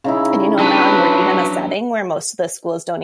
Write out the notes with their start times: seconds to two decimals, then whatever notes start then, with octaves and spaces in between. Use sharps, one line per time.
0.04 C#3 D#4 E4
0.59 F#3 D4 B4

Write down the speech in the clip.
and you know, now I'm working in a setting where most of the schools don't